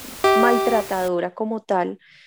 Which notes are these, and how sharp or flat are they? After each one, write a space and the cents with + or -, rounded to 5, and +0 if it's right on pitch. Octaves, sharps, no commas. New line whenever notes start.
G4 -15 E5 -45